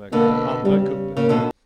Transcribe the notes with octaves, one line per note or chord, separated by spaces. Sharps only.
B2 D3 A#3
C#3 G3
C#3 A#3
B2 D3